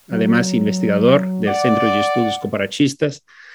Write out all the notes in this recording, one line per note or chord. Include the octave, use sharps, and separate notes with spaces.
F#3
D5 F#5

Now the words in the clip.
Además, investigador del Centro de Estudios Comparatistas